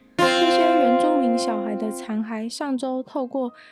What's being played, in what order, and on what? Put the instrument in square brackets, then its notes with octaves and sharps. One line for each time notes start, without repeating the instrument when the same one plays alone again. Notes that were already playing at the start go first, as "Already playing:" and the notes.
[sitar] C4 F4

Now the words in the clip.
这些原住民小孩的残骸上周透过